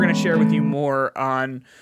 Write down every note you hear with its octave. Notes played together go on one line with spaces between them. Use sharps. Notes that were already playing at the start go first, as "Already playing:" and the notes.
Already playing: A2 E3 G#3 B3 C#4 B4 C#5
C#3 E3 A3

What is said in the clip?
going to share with you more on